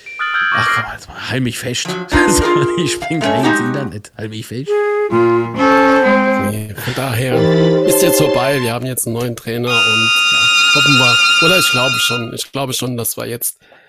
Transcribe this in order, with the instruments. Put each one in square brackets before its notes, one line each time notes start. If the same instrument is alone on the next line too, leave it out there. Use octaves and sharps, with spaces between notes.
[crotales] D7
D#6 F6 F#6 A6 D7 F#7
E6 F6 G6 G#6 F#7
C#6 D6 A#6 F#7
D6 E6 F6 A#6 C7 D7
[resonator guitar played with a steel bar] F3 F#3
D4 D#4 F4 B4
F4 G#4 A#4
F5
G#3 A3 C#4 C#5
F#3 G#3 D#4 F#4 G4
[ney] G#4
[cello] A#2 [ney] F4
[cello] C#4 A4 [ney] C5
[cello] G#3 C4
[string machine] E3 B5 A6 [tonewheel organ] D#4 G4 C5 [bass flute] A#4
[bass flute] C#5 [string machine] A5 C6
[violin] D#6 F6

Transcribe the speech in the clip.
Ach komm, jetzt mal, halt mich fest. ich spring gleich ins Internet, halt mich fest. Nee, von daher ist jetzt vorbei. Wir haben jetzt einen neuen Trainer und ja, hoffen wir. Oder ich glaube schon, ich glaube schon, dass wir jetzt.